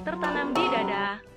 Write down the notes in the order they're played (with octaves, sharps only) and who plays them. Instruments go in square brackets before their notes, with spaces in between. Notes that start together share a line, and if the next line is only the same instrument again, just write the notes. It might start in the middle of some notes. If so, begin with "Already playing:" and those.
Already playing: [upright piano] F#3
F4
[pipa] G3
[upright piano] B3
[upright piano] C#3 [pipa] F#3
[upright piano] G3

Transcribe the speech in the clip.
tertanam di dada,